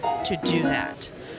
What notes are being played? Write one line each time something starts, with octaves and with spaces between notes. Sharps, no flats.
G#4 F5 F#5 A#5
E5 F#5
G2 D#3 F#3 A#3 B3 F4
C#4 D#4 C#5 D#5 F5 F#6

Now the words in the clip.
to do that.